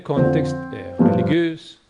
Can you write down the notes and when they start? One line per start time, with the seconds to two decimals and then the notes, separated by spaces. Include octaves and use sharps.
0.16 F2 D3 F3 C4
0.99 G2 F3